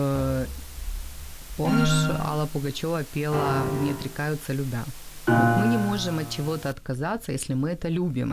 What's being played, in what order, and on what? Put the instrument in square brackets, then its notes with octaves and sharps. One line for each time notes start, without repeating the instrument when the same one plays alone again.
[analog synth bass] C#2
[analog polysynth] D#3 F6 [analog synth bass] C4
[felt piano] G1 E2 C#3 G4 C6 E7
[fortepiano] A#2 F4 F#6